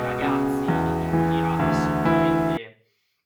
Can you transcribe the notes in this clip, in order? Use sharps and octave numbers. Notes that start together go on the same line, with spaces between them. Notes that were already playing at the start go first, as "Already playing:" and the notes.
Already playing: C#2 B2
C#3
E2
E3
D2
E3 E4